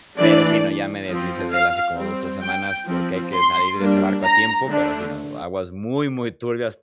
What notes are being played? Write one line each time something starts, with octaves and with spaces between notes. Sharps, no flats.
E3 A3 D4 D5
F3 C4
F5
G3 C4
G5
F3 C4
C6
G3 A#3 D4
A#5
D3 A3 D4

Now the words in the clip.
pero sí, no, ya me deshice de él hace como dos, tres semanas porque hay que salir de ese barco a tiempo, pero sí, no, aguas muy, muy turbias.